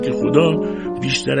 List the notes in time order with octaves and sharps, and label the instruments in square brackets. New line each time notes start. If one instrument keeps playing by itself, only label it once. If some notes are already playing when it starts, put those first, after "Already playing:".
Already playing: [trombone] G#3 [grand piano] B3
[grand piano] D4
F#3
F4